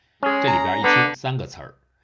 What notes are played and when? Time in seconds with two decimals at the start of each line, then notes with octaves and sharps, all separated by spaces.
0.23 G#3 C#4 G#4
0.48 A#5
0.84 D3 B3